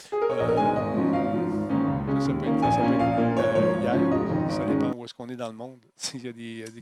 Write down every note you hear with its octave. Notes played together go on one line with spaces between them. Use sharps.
G#4
A#4
C#5
A#1 D#5
A#4
G#2 D#3 G#3 G#5
G#1 D#5
G#2 F3 C#4
G#1 F5
G#2 F3
G#1
G#2 D#3 A#3 C#4
C#2
C#3 G#3 C#4
D#2
D#3 A#3 C#4
A#1 G#5
A#2 A#3 C#4
A#1 F5
A#2 A#3
G#1 C#5
G#2 F3 A#3 C#5
G#1
G#2 F3 C#4
F1 D#5
F2 D#3
G#1
G#2 D#3 G#3 C#4